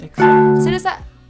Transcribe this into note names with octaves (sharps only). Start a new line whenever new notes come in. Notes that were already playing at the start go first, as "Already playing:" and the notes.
D2 F#4 A5